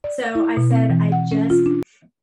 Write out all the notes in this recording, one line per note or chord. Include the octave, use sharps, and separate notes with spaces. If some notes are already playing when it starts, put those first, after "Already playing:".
D5
E4
B2
C4
E3
F#5
C#4
F4
D4